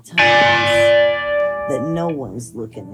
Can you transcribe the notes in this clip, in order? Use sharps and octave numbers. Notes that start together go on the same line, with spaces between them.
D5 G#5